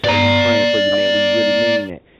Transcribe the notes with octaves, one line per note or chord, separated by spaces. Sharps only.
D5 A#5